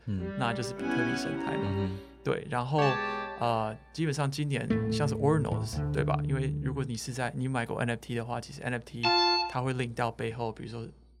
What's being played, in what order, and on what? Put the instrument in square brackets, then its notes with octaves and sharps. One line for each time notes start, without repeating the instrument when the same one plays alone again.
[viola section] G3
B3 C#4 E4 G4 F#5 G#5
G3 C#4 A#5
[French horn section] B2 G#3 [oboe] G4 [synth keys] C#5 A5
[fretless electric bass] D#1 C#2 A2 A3
D#1 A2
D2 D3
[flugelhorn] F4 [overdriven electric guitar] A5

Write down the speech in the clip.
嗯那就是比特币生态嘛。嗯对，然后 呃，基本上今年像是 Ordinals 对吧？因为如果你是在你买过 NFT 的话，其实 NFT 它会 link 到背后，比如说